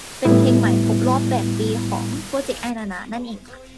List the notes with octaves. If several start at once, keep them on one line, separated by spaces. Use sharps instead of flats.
A2 G3 B3 E4